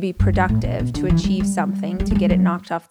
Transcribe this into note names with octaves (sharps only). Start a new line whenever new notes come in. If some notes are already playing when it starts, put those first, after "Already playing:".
G2
G2
A2
B2
B2
D3
E3
G3
G3
G3
A3
G3
F#3